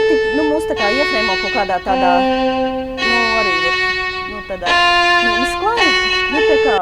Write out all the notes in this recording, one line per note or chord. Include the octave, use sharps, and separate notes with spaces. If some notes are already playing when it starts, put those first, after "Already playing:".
Already playing: A4
F#4
C4
F#4
F4
F#4
A4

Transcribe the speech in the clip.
tip, nu, mūs iefrēmo kaut kādā tādā, nu, arī ot, nu, tādā nu, izklaiž, nu,